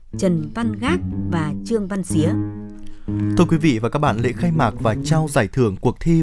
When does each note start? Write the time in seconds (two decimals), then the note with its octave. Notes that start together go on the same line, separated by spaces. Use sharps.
0.13 A2
0.63 G#2
0.87 F#2
1.12 G2
2.10 G#2
3.08 G#2
4.07 G2
4.23 A2
4.39 A#2
4.55 B2
4.80 C3
4.95 C#3
5.05 D3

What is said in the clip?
Trần Văn Gác và Trương Văn Xía. Thưa quý vị và các bạn, lễ khai mạc và trao giải thưởng cuộc thi